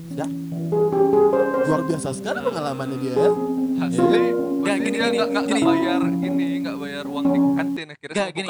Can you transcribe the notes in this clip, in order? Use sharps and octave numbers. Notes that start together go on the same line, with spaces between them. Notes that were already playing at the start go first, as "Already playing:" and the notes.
Already playing: E3
C#4
E3
E3
G3 G#4
C#4 G4
G3 G#4
C#4 C5
C4 C5
G3
G3
G3
A#3
A#3
C#4
C#4
F3 G#4
C4
C4
F3
A#3 F4
A#3
C#4
C#4
A#3
A#3
C#4
C#4
C#3 E4
C#4
F3
C#4
C#4
G3
G3
C#4
F3 C#4
C#3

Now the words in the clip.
Siap. Luar biasa sekali pengalamannya dia ya. Pasti, Iya kan? Nggak, gini, dia gini, nggak nggak gini. nggak bayar gini, nggak bayar uang di kantin akhirnya Nggak, sama gini.